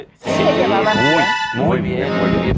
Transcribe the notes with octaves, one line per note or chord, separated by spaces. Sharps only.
G#2 E3 A3 C4 D#4
A5 B5 F#6 A6 B6
G2 E3
F3 G#3 C4 C#4 D#4